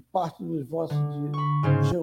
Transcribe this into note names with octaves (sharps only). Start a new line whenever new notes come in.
D3
B5 C#6
G#2 C#3 C#4 C5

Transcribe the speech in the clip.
parte dos votos de Jean